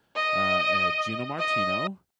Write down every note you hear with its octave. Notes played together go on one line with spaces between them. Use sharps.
D#5
D#5